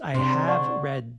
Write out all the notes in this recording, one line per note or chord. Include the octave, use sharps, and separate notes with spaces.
C3 G#3 C4 D4 C5 C6
D5 F#5 C#6